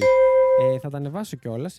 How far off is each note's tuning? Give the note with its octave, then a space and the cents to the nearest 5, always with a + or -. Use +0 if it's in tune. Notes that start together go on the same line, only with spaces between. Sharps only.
C5 +0 B5 +0